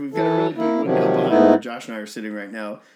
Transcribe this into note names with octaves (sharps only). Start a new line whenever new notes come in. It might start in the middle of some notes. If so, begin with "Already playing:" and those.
E3 A4
A#3 E4
C3 D#3 F3 F#3
G#2 A3 B3 D#4 E4